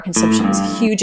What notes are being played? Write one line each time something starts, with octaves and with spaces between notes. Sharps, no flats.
A2
F#2
G2